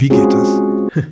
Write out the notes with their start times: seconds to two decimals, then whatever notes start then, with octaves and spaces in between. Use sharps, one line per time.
0.10 G#3 C4 C#4 F4 F#4 G#4